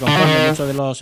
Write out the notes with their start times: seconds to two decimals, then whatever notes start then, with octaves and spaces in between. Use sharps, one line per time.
0.08 D3
0.17 F#3
0.26 D#3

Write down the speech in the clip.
conforme. Muchos de los